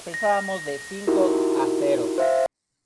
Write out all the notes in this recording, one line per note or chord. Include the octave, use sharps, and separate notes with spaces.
A#6
D#4 E4 F#4 G4 A#4
C5 E5 F5